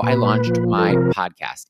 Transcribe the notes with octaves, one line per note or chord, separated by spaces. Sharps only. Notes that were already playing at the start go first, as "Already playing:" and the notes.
A#2 B4
F3
A4
C3 A#4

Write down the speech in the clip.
I launched my podcast.